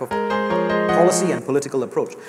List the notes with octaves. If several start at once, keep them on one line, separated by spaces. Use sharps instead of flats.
G#3 A#4
G#3 G#4 C5
F3 A#4 C#5
G#3 C5 D#5
F3 D#5 F#5